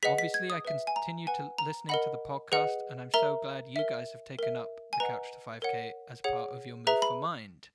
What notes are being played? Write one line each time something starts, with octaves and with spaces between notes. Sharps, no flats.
G#4 B4 D#5 F#5 B6
B6
G#6
D#6
B4 E5
G#5
A#5
B4 F#5 G#5
A#5
A#4 D#5 F#5 B5
G#4 B4 D#5 F#5
A#4 E5 A#5
A#4 E5
A#4 E5
G#5
B4 D#5 F#5 A#5
A#4 C#5 F#5
G#4 C#5 F#5
G#4 B4 E5 A#5
B5